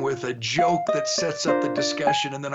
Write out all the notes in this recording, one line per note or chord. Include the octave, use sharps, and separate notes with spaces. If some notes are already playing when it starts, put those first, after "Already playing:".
Already playing: F4
F5
D#5
D5
D4 F4 A#4 C5
D5
G#5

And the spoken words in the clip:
with a joke that sets up the discussion. And then